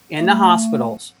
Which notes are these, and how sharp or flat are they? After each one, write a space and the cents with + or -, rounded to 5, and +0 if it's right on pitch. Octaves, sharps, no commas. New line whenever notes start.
A3 +30